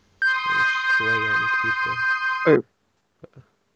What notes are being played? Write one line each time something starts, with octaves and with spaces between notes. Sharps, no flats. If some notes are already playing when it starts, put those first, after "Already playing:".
C6 D#6 G6